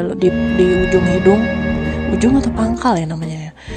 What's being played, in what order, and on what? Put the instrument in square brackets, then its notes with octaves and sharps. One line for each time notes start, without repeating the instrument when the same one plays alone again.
[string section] A#1 D#2 D#3 [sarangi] C#5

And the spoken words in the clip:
di di ujung hidung. Ujung atau pangkal ya namanya ya.